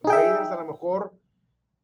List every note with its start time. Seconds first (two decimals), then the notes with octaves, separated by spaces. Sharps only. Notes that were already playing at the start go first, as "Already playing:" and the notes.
0.04 D#4
0.07 G#4
0.10 G5
0.13 E5